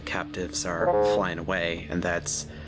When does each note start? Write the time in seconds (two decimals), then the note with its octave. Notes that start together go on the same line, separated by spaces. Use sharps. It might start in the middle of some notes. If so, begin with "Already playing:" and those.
0.80 A2
0.86 F3
0.92 G#2